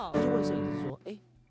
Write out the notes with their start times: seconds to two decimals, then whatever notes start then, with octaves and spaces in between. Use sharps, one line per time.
0.14 G1 G2 D3 F#3 D4